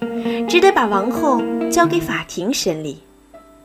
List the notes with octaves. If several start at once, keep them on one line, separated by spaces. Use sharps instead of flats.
A#3
A#3
G#4
G#4
A#3
E4
A#3
E4
D#3